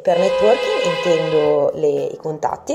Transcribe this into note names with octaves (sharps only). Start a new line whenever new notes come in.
G#4 B4 C5 B5